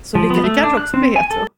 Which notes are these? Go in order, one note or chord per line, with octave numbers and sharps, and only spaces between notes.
F3
B3
A3
D4
F#6
C4
G#5
A4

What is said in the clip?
Så lycka Vi kanske också blir hetero.